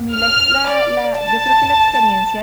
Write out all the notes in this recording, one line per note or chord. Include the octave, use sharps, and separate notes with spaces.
F6
D5
A5